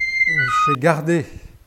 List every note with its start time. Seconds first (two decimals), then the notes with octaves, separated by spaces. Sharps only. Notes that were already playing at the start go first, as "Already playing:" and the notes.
Already playing: C7
0.28 B6
0.38 F#6
0.48 D#6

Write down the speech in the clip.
euh, j'ai gardé